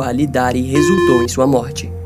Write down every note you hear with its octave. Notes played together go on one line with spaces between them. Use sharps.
F4
F4